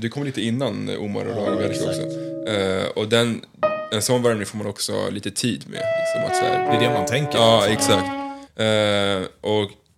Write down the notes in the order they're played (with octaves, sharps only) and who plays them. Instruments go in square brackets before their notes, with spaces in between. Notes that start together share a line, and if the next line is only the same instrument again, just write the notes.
[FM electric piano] C3 D#3 D#5 [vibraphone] E4 C#5
[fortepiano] D#5
[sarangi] E5
F#4
D3
D3
C#4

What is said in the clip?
Du kom lite innan Omar och Ja, Lagerbielke exakt. också. Eh, och den, en sån värvning får man också ha lite tid med. Liksom att så här, Det är det man tänker. Ja, fall. exakt. Eh, och